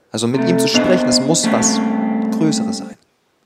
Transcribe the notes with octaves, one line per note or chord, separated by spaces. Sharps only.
C3 A3
B3 D4 C5 D#5
G3 A3 C4 C#4 G4